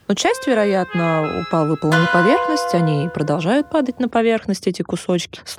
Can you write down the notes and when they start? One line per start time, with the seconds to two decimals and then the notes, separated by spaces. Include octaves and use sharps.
0.21 C5
0.90 G#4
1.23 E6
1.92 F4 B4